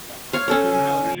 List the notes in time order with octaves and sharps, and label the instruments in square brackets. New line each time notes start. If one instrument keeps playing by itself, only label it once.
[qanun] C#5 F5
C#4 A4 C#5
[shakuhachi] G#5